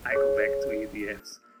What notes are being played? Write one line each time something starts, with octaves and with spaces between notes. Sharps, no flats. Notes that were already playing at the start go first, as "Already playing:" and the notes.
G#4 C#5